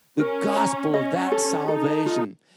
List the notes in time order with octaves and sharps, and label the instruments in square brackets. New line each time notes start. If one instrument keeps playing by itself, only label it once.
[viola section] C#4 [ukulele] A#4
[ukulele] A#5
[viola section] C#4 [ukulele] D#5
[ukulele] A4
[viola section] D#4 [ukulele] A4
[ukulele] F4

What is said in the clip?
the gospel of that salvation,